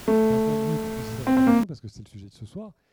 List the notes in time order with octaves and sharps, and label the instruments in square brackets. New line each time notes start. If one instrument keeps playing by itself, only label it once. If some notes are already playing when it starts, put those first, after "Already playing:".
[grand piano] A3
C4
C4
A#3